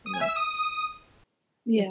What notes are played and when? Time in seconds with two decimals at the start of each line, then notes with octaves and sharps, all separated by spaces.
0.06 D#6
0.13 G#5
0.21 E5
0.29 E6
0.36 D#6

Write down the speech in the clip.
And that's yeah.